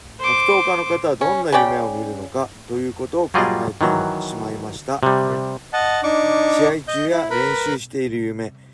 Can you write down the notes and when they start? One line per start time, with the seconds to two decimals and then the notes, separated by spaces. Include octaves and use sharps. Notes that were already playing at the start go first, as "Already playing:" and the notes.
0.19 C5 D6
1.21 C#4
1.52 C#3 C#4 D5 G5
3.34 F#3 G3 F4 G#4 D5 D#5
3.81 D#3 E3 F#3
5.03 C3 G3
5.73 D#5 F#5 A5
6.03 D4 D#4 C#6 D6
6.88 D#5 G6
7.13 E4
7.30 A#4 B4 B5